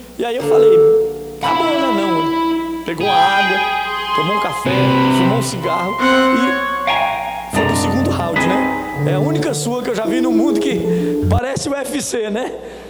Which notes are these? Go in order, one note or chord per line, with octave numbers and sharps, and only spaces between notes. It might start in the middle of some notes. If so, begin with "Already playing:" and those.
D3 A#3 D4
D4 E4 F#4 B5
G#4 G5 B5
C6
C3 B4 B5
C6
C4 F#5
C#5
F5 G5 G#5 A#5
C2 F#2 G#3 D4 D5 A#5
C4 D#4 G#4 B4
D3
E4
E4
G#4
F3
A4
D4
F#2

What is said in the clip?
E aí eu falei: Acabou, né? Não. Ele pegou uma água tomou um café, fumou um cigarro e foi para o segundo round, né? É a única sua que eu já vi no mundo que parece o UFC, né?